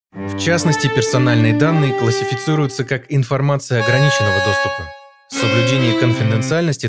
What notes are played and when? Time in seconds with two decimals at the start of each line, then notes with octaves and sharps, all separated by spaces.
0.15 G2
0.63 A4
1.12 D4
1.67 G4
3.79 C#5 G#5
5.33 C#4 C5
5.78 E4
6.14 C3